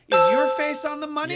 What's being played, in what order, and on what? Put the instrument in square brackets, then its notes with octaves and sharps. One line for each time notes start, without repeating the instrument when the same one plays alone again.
[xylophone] C5 A5 E6